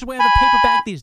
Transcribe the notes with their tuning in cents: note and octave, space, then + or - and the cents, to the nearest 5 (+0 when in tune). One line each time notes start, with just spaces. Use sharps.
G#5 -10 B5 +0